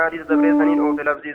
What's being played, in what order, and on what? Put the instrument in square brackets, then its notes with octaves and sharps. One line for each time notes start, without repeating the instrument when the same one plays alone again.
[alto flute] D4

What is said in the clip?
حديث دبريسنين أوفي لفظي